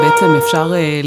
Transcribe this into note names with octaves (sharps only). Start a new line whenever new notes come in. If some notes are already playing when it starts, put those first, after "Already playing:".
Already playing: A#4